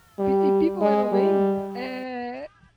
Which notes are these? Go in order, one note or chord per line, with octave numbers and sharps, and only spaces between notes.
G3
G#3
G3